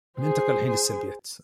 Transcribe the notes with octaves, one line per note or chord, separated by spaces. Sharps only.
G#4 C5